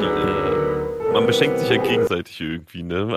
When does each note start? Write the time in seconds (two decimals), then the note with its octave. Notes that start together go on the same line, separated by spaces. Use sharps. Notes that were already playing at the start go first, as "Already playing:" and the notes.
Already playing: D2 D3 F#3 B3 D#4 G#4
0.42 A#4
1.00 A4
1.06 C3 E3 G3 B3 A#4
1.70 G4
1.80 G#4
1.91 A#4